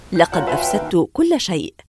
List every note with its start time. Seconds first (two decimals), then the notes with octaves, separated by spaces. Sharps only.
0.16 A5 G6
0.32 F4 F#4 A#4 C#5 F#5
0.47 B4 E5 F5 G#5 A5 C6
0.61 G5
0.74 D#3 B4 A#5